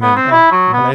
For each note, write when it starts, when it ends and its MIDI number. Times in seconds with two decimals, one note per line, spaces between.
0.02 0.15 59
0.16 0.30 60
0.31 0.52 64
0.52 0.72 54
0.73 0.88 59